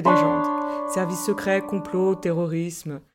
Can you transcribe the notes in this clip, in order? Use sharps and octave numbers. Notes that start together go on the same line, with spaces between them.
D4 C#5 B5 C6